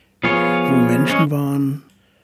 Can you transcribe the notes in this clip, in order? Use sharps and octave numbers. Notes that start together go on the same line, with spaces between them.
F3 B3 F4 G#4 C#5
G#3 C#4 G#4 C#5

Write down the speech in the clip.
wo Menschen waren,